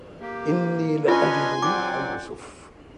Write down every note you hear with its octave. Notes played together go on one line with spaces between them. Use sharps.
A#3 G4
C#4 D4 F4 B4 D#5 G#5 C6
F#3 C4 D5 F#5 G5 D6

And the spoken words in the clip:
إني لأجد ريح يوسف